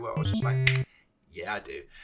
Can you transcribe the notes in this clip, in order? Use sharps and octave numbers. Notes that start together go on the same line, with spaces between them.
D#3
G2
A3
C3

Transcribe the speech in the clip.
well." I was just like, "Yeah, I do."